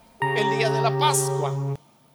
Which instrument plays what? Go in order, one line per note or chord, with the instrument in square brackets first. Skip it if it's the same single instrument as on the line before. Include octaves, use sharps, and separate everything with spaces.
[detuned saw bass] C#3 [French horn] G4 [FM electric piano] A#5